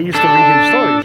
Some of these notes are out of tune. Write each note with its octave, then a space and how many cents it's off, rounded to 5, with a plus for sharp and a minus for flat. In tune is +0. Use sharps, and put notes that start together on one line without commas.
D4 +0 A4 +0